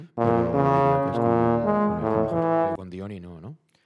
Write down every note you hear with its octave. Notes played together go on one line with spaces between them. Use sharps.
A#2
C#3
A#2
G#3
A2
E3